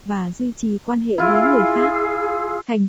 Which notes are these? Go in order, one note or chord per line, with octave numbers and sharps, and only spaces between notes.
E4 F4 G#4 F5 E6